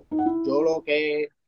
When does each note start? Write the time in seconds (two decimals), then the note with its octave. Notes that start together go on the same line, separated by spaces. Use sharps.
0.11 D#4
0.19 F#5
0.26 E4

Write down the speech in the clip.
yo lo que,